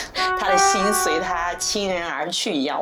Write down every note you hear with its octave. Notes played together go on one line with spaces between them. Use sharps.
F#4
G4
F#4